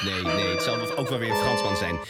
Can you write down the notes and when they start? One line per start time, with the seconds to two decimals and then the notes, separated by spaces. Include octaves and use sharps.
0.25 E3 D#4 B4 D#5 D6
1.29 G#3 C5 D5 A5 A#5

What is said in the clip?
Nee, nee, het zal ook wel weer een Fransman zijn.